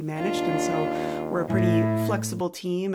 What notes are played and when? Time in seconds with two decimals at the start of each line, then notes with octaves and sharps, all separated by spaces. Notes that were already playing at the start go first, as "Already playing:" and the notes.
0.18 D#2 D4 F4
1.49 A2 E4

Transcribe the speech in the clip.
managed. And so we're a pretty flexible team.